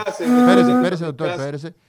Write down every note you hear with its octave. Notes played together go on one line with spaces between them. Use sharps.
B3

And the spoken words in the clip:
se hace, recuerden Espérese, espérese, doctor, espérese.